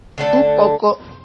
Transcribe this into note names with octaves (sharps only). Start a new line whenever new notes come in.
D3 A3 D4 A4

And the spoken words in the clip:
un poco